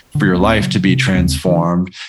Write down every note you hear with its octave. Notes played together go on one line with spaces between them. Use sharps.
A#2 D3
D1 A#3 C4
A#2 C#3 F#3
C3
D#2 C#3 G#3 C4
D#3 D4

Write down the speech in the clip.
for your life to be transformed.